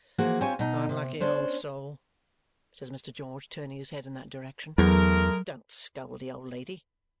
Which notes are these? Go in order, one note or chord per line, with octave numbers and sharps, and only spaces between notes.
E3 F3 A#3 F#4 G#4
C4 F4 G4 C#5 G#5
B2 D#4
C3
C#4 D4 C5
E2 F#3 G#3 A3 A#4